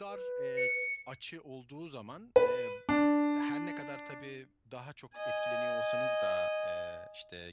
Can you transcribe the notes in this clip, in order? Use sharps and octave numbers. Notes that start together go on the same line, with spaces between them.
B4
C#7
B4
D4
D#5 G#5